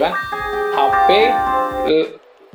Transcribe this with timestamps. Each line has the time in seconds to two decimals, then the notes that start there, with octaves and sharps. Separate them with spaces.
0.12 D6 G6 A#6
0.32 G#4 G#5
0.53 G4 G5
0.73 G4 G5
0.92 F4 F5 D6 G6 A#6
1.20 D4 D5
1.46 C4 C5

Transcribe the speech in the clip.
kan? HP le-